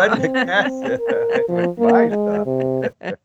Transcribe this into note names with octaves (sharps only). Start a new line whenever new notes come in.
C4
C4
A#4
F3
A#3
G#3
C3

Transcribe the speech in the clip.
wasn't the cats. it was my stuff.